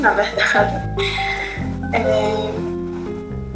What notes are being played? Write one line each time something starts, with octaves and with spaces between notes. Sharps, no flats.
A#4
A#4
G5
D5
G4
G5
D5
B4
C#4
C5
A4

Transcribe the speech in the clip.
na verdade. É,